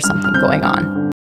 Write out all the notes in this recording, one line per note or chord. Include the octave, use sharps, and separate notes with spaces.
G2 F6
F6
C4 G6
G2 F6
D3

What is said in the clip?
something going on.